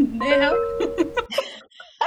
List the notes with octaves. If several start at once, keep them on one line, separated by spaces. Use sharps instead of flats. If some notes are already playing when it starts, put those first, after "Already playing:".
C6
C#5
A#5
A#4